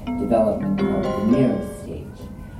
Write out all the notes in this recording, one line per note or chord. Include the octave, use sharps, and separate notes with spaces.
B3
D#3 G3
G3 G#3 B3 C4 F4 G4
F#4 C5 D#5 G5 C6
A3 G#4 D5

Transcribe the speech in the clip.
development called the mirror stage.